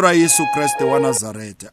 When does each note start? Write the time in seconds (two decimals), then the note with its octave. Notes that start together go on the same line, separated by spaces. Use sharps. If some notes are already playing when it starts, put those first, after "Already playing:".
0.20 G#5
0.78 A#4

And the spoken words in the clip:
ra yesu kreste wa nazarete